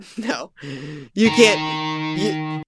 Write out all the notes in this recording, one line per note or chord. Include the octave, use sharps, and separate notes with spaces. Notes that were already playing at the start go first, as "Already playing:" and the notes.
D#3 A#5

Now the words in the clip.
no, you can't. You,